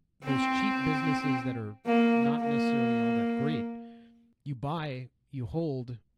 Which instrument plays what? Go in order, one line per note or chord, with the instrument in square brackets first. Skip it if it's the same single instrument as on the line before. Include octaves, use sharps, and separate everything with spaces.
[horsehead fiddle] C4
A#3
A#3